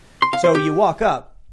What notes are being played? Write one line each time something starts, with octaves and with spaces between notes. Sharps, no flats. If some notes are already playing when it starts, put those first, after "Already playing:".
C6
F5
C5
G4